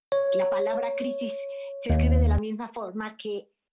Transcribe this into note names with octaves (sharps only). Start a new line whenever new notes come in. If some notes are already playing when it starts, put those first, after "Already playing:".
C#5
D#2